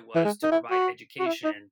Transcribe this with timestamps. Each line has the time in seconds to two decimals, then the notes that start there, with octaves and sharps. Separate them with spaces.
0.16 E3
0.25 G#3
0.43 D#4
0.52 E4
0.71 F#4
1.20 F#4
1.26 E4
1.44 D#4